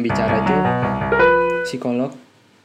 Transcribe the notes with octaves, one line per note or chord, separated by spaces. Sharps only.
C2
C2
F#3
B2
C2
C2
A#4
F3 B4